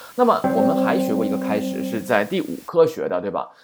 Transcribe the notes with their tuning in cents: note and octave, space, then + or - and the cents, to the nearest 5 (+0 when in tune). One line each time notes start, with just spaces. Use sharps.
G3 -30 C4 +0 C5 +15